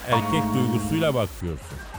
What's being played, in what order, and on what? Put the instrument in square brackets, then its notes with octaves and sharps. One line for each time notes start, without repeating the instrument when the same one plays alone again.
[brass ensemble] G#2 [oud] A3 D4 D#4 [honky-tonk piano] F5 A#5 C#6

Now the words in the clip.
erkek duygusuyla bakıyorsun.